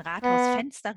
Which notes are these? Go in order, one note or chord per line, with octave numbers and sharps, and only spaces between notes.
B3